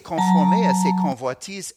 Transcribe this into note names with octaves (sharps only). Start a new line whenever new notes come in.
F#3 A5 A#5